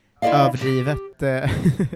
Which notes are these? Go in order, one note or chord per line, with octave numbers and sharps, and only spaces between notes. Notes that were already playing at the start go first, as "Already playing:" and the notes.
E4 F4 G#4 D5 D#5 F5
G4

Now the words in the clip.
överdrivet eh,